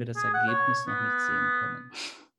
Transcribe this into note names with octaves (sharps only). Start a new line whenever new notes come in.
G#4
F#5
C#5
B3